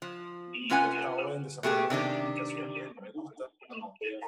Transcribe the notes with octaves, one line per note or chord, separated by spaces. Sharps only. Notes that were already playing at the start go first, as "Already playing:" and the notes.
F3
C3 C#4 F4 B4 F#5 G#5
B2 A3 G4 G#4
C3 D#3 D4 G4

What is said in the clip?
y yo estaba en desacuerdo con la comunicación, que no me gusta, no estoy a